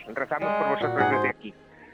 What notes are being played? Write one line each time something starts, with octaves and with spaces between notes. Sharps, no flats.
G3 G#3
A#2 F#4
G#2 G#4 F#5
C5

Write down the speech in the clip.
Rezamos por vosotros desde aquí.